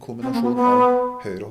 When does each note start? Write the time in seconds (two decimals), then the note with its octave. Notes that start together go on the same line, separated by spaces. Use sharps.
0.22 C4
0.33 A#3
0.43 B3
0.56 B3